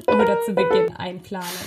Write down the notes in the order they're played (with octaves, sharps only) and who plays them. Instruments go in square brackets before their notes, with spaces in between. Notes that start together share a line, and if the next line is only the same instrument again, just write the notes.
[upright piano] B4
A#4
B4
A4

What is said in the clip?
oder zu Beginn einplanen,